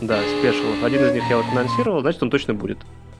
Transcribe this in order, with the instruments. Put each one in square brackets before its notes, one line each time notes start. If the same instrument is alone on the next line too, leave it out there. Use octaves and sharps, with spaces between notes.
[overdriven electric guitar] D4 C5 [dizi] G#4
[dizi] C#5
[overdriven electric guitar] A#2 C#4 [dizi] A#5
[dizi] A5
C6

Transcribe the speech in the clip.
Да, спешилов. Один из них я вот анонсировал, значит, он точно будет.